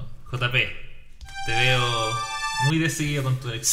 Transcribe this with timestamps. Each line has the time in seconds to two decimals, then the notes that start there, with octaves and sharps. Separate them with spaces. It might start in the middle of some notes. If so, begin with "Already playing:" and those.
1.24 G5
1.66 D6
2.12 A5